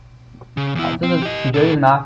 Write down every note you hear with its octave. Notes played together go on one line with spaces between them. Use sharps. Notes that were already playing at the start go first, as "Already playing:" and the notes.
C#3
E2 E4
C4
G4 D#5
A#2 A4